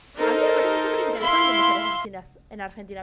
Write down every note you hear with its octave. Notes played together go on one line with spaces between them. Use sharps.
D#4 A4 A#4 C5
E4 E5 F5 C6